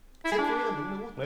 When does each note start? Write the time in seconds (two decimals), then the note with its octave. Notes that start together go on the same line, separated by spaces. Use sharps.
0.25 E4
0.32 G#4
0.39 D4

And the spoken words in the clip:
¿Sabes que a mí también me gusta?